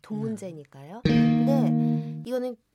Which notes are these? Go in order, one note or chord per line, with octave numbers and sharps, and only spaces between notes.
D#3 A#3